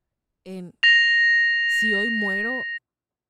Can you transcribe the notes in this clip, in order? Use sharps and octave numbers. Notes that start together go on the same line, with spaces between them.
A#6 F7